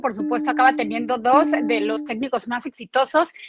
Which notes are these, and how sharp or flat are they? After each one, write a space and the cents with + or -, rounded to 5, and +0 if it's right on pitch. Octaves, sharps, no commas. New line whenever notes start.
D4 +40
D4 +25